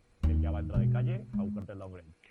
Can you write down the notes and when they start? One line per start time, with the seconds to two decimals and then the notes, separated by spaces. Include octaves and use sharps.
0.23 D#2
0.74 B2 G#3
1.33 G#3